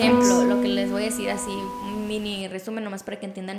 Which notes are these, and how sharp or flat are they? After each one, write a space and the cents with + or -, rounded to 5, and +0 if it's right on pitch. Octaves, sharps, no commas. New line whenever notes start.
B3 -10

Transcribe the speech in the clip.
ejemplo, lo que les voy a decir así, un mini resumen nomás para que entiendan